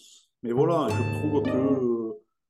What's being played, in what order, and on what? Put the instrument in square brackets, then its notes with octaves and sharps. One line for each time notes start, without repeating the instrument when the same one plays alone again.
[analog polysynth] C#3
[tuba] D#2 [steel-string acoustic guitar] G#2 A5
[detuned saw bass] C4 [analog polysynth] D5 D#5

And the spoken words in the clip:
Mais voilà, je trouve que